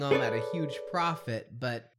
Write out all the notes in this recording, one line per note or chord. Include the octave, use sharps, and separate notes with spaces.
G#4 A4 B4 C#5 D5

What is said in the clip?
them at a huge profit. But